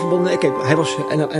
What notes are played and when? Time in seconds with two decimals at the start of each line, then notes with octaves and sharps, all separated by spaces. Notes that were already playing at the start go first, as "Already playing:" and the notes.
Already playing: D4 G4 C5 C6
0.52 C6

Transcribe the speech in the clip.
verbonden, nee, hij was, en, en